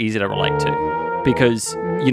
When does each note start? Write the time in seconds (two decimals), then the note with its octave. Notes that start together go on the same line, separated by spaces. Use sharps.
0.25 D2 D3 A#4
0.73 D#2 D#3
0.88 E2 E3
1.05 F2 F3
1.20 E2 E3
1.67 E2 E3 A4
1.79 E2 E3
1.91 A#2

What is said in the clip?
easy to relate to because Mhm. you